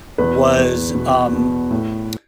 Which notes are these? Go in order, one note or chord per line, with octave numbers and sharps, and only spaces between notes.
E2 B4
E2
B2
B2
A2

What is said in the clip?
was, um,